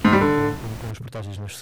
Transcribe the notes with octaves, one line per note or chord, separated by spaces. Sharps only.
G#2
G3
D3